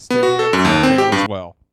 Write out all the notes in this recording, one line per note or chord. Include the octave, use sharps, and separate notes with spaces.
B3
F#4
A4
F#2
D#2
C4
G4
G2